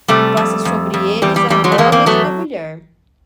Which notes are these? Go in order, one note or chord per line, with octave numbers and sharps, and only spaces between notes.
C3 G3 A3
F2
F2
F2
E2 G3
G3
E2 G3
F#3 G#3
A3
E2 G#3 A#3
A#3 C4
F#3 A3 B3